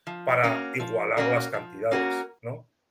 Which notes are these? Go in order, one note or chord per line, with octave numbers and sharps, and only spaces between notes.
F3
A#3 C#4 F#4 A#4
F3
A#3 C#4 F#4 A#4
F3
A#3 C#4 F#4 A#4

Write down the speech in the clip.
para igualar las cantidades, ¿no?